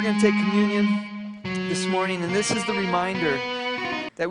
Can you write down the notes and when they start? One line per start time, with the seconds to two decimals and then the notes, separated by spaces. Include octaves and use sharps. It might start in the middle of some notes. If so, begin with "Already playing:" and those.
Already playing: G#3
1.45 F#3
2.29 A#3
3.15 B3
3.78 F#4
3.85 F4
3.92 D#4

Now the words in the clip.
going to take communion this morning, and this is the reminder that